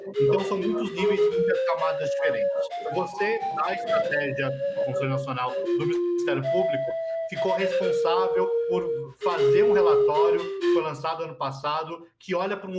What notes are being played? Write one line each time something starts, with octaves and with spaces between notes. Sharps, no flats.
G#4
G4
F4
G4
G#4
G#4
A#4
C5
C#5
F5
G#5
G#5
G5
F5
E5
C5
C#5
C#5
F4
F4
E5
E5
E5
C#5
C5
A#4
G#4
G4
G#4
G#4
G4
F4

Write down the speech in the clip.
Então, são muitos níveis e muitas camadas diferentes. Você, da estratégia do Conselho Nacional do Ministério Público, ficou responsável por fazer um relatório que foi lançado ano passado, que olha para um